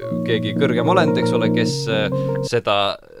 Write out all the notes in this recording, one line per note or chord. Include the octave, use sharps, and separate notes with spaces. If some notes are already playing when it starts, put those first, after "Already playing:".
Already playing: A#2 C#5
F3 A#3 D#4
A#2
F3 A#3 D#4
A#2 C#5
A#4
C5
F3 A#3 D#4
A#4
A#2 A#4
F3 A#3 D#4
C#3
F#3 C4
C#3 C5
A#4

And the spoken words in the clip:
keegi kõrgem olend, eks ole, kes äh, seda